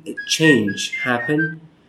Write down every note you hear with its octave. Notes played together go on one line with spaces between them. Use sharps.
G#6
A#6
G#6
C7
A#6
G6